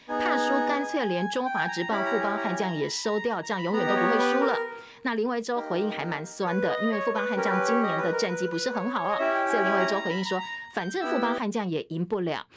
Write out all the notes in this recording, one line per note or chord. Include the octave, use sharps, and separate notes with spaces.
B3 D#4 G#4 G#5
G5
G#5
A#5
C#4 E4 G4 B5
A#5
G#5
A#5
G#5
A#5
B5
A#5
A#5
B5
B3 G4 A#5
D#5
C#5
B4
A#4
A#3 D#4 G4
C#5
B4
D#5
C#5
B4
C#4 G4 A#4
B4
C#5
D#5
B4
A#4
B4
B4
C#5
C#5
D#5
C#4 E4 G4 E5
G5
G#5
G#5
A#5
A#5
B5
A#5
A#5
G6
B3 E4 G4 E6
G6